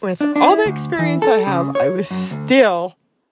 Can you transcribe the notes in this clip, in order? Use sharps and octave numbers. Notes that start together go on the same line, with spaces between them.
D4
D4
E4
D2
E3
A4
C#3
C#5
F#2
D2